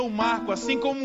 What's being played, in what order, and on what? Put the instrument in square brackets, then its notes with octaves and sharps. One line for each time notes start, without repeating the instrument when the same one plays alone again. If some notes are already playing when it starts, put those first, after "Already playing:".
[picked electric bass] A#3 B3 [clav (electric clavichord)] E4 E5 G5
[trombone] A#4